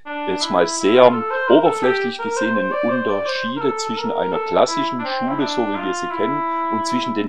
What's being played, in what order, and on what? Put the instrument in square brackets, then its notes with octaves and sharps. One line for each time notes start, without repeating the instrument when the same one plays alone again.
[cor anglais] D4
E4
E4
F4
A4
C5
A#4
A4
G4
A#4
C5
C5
D5
C5
D5
C5
A#4
A4
A4
A#4
A4
E4
D4
C4
E4
D4
F4
E4